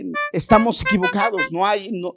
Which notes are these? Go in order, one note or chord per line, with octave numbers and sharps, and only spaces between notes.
D5
C#5
C5
B4
C#5
C5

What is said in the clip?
eh, estamos equivocados, no hay, no,